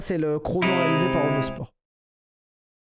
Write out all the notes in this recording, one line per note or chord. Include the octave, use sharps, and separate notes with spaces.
C3 G#3 D#4 E4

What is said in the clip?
c'est le chrono réalisé par Renault.